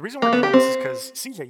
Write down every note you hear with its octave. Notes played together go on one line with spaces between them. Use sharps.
A#3
B3
G4
C4